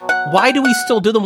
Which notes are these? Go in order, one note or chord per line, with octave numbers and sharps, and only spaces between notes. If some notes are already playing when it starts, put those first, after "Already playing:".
Already playing: B2 F#3
F#5
G5
F#5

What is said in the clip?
why do we still do them?